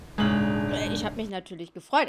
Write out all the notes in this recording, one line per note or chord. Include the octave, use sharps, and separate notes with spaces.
D#1 G#2 C#3 G#3 D4 G#4 F#7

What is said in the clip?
Ich habe mich natürlich gefreut.